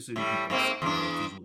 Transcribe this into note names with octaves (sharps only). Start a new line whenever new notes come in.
A2 G3
G#2 A#3 C4
E2 D4